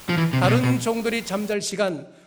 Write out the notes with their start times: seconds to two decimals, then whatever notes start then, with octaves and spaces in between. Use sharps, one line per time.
0.09 F3
0.18 E3
0.33 C3
0.44 C3
0.48 B2
0.64 B2